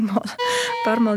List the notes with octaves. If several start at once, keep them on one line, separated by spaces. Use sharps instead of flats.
B4
A#4